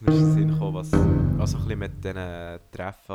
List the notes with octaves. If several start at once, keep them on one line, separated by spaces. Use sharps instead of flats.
D#3
F#1 E2 G2